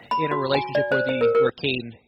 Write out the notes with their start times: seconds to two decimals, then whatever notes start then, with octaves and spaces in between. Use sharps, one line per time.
0.11 B5
0.31 F#4
0.55 G#5
0.75 D5
0.92 C5
1.09 C5
1.21 A#4
1.35 A#4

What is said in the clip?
in a relationship where the where Cain